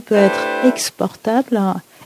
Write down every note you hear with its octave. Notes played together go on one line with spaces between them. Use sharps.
A3 D4 E4 G4 B4 C5